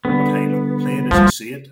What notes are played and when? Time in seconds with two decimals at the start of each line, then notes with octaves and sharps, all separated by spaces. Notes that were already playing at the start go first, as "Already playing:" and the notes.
0.05 D3 G3 B3
1.11 F3 G3 B3